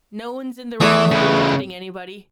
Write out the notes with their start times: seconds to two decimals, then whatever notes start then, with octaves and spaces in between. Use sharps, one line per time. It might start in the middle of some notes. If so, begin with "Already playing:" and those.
0.80 E2 E3 A3
1.11 C#3 B4